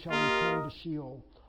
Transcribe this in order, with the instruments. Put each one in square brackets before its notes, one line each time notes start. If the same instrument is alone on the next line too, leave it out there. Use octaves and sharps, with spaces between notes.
[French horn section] A#3 G4 [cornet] F4 [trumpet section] A#4 D#5